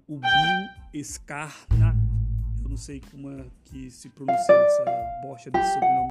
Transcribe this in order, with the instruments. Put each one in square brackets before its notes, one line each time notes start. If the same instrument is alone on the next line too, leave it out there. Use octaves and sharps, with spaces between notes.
[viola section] G5
[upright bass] G#1 A2
[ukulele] F5
D5
F5
G4
F#5